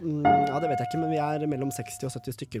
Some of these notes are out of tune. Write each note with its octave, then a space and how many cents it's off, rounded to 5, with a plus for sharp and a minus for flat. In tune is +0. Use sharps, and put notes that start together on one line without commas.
F5 +40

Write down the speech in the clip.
Mm, ja, det vet jeg ikke, men vi er mellom 60 og 70 stykker.